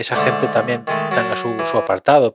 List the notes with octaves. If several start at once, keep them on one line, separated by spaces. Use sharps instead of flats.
G#2 D3 A3 D4
D#3 G#3 A3
F#3 A#4 A5
E3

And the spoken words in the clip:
esa gente también tenga su, su apartado,